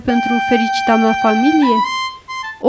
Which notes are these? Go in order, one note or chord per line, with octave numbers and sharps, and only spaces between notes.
G5
B5
C6
C6
A5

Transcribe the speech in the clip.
pentru fericita mea familie?" O,